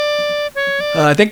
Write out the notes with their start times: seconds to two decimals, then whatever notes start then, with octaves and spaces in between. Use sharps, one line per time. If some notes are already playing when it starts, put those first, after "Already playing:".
Already playing: D5
0.55 C#5
0.80 D5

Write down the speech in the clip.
uh, I think